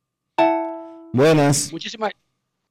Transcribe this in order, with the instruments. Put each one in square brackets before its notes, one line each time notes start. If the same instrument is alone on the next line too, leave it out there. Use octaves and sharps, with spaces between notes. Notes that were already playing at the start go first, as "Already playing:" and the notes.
[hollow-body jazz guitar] E4 F#5 A5